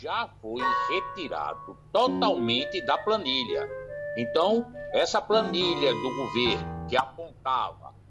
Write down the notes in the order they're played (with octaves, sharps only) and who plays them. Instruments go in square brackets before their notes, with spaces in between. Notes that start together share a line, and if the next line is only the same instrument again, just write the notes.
[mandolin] B4 C#5 A#5
[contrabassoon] F#2
[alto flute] F4
D5
D#5
B5
G#4
C5
D5
B3
D5
F#5
[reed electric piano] F#3 G3 C4 [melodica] A#3 F#4 G5 [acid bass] A4
[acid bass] D3 [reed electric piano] D4 F4 A#4 [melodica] B5 C6 D#6
[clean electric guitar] E2 [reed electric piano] A#4 G5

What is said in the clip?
já foi retirado totalmente da planilha. Então, essa planilha do governo que apontava